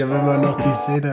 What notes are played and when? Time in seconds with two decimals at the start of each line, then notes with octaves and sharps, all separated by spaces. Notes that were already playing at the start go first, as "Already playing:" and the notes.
0.09 A#2 D3 E3 C#6
0.32 A#3 D4
0.58 D4 B4 G#5
0.74 F#5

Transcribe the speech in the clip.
habe immer noch die Szene